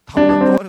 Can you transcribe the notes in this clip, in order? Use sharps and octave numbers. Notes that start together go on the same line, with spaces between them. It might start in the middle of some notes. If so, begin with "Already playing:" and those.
G3 D4
D4
C4